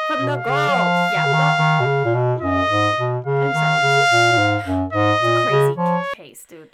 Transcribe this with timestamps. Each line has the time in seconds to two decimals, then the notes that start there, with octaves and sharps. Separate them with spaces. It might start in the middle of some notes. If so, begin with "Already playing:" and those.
Already playing: D#5
0.18 B2
0.33 F5
0.46 C#3
0.68 F#3
0.75 F3
1.16 D#3
1.25 C#3
1.33 D#3
1.58 D#3
1.79 B2
1.85 C#3
2.05 A#2
2.14 B2
2.42 F#2 D#5
2.69 G#2
2.98 B2
3.26 C#3 F5
3.54 D#3
3.81 C#3
4.10 A#2
4.32 A#2
4.37 G#2
4.65 F#2
4.93 G#2 D#5
5.21 A#2
5.49 C#3
5.77 F3 C#5